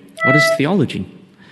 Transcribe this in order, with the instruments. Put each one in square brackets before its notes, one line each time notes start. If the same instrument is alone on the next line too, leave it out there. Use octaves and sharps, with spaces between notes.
[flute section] E5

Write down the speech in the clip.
？What is theology?